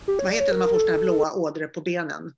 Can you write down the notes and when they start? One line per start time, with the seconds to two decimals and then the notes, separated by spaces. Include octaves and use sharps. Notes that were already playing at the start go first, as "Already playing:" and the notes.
0.08 G4
0.19 C#5
0.29 D5
0.40 C#5
0.52 A#4
0.74 A4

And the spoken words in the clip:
Vad heter det när man får sådana här blåa ådror på benen?